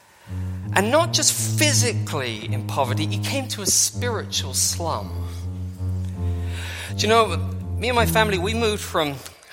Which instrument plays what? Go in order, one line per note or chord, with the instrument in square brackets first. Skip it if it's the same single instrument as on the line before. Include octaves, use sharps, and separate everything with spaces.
[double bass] F#2
G#2
A#2
A2
G#2
G#2
G#2
G2
F#2
F#2
F2
F#2
F#2
F2
G2
F#2
F2
E2
F2